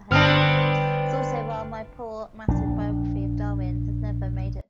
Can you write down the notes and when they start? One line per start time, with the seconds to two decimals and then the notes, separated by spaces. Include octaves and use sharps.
0.11 G1 B3 C4 D4 F6
2.48 A#1 D#3 D4